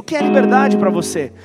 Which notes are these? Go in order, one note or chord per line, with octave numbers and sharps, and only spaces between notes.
G#3 C4 D#4 F#4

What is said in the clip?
O que é liberdade para você?